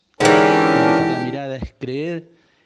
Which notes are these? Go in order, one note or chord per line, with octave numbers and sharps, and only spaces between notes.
G#2 D3 E3 C#4 D4 G4 A#4